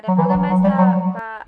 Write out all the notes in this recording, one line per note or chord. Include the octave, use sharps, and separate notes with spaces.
F#3
E3
F#3
F#3
G3
F#3